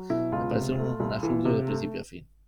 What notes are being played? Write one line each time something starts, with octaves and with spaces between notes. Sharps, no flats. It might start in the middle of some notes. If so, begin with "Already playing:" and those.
Already playing: F#3
B2 E4
C#2 F4
C3
A3
C2
E3
C3
A3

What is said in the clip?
me parece un absurdo de principio a fin.